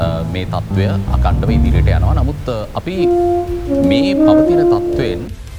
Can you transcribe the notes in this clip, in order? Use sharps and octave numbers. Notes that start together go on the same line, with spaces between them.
A2 E3
G2
B1 B2
G#1 D#2 A#2 D3
D#1 C2 D3 A#3
C2 G2 D3
F4
C#4
D#4
F4
D2